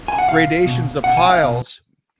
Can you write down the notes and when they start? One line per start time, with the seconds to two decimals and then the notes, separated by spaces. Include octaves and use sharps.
0.08 G#5
0.18 F#5
0.27 B2 F5
0.66 B2
1.04 B2 F#5
1.17 G#5
1.29 F5
1.43 B2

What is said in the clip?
gradations of piles